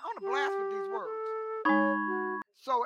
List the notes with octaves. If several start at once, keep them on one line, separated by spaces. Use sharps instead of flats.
G4
A4
G#3 D#4 C#5 B5 C#6 G#6
F#4